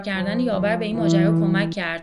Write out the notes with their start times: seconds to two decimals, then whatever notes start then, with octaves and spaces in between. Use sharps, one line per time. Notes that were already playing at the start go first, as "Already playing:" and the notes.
0.14 F3
0.54 F3
0.93 E3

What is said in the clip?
کردن یاور به این ماجرا کمک کرد